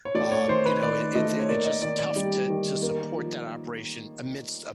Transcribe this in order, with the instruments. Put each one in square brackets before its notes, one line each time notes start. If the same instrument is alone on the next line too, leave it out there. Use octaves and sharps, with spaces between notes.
[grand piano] C#5
[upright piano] A3 [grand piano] D5
[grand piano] C#5
[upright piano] D#3 [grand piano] C5
[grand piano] B4
[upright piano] D#3 [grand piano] D5
[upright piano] A3 [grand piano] D#5
[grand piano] C#5
[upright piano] A#3 [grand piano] D5
[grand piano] D#5
[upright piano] D#3 [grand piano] D5
[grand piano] D5
[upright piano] G3
D#3
A#3
F3